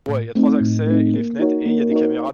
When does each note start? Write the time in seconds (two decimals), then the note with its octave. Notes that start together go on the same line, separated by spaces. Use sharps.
0.09 A2
0.35 A3 C4 D#4
0.61 A2
0.87 A3 C4 D#4
1.14 A#3
1.39 D#4 F#4 A#4 C#5
1.66 A#3
1.92 D#4 F#4 A#4 C#5